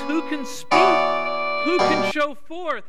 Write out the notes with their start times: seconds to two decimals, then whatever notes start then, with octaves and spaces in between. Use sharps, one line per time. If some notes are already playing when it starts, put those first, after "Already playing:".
Already playing: A#3 C#4 B4
0.71 E3 B3 F#4 C#5 D5
1.26 D5
1.79 B2 G3 A#3